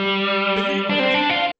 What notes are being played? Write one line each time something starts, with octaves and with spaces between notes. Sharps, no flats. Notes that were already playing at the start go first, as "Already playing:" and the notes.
Already playing: G3
D4
C4
D4
F4